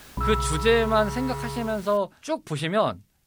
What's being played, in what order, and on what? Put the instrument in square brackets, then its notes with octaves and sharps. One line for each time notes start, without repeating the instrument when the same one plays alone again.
[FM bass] B1 [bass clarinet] C#3 [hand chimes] B5 E6